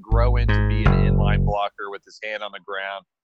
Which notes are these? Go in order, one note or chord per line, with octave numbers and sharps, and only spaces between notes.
G#1
G#2
F#1